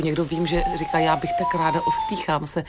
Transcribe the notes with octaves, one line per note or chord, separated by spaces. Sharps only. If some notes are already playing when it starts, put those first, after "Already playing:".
G#5
G5
G#5
G5
F5
F#5
F5
B5
A#5
A#5
A5